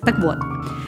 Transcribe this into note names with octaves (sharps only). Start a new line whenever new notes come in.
F1 D#2 C#3 E6
F6
F#6
F6
C#6
D6
E6
D#6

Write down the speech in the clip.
Так от.